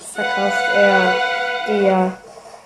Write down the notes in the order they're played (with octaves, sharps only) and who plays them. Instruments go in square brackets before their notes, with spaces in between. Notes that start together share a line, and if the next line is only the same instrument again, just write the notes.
[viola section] B4 F5 F#5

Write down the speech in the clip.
verkauft er dir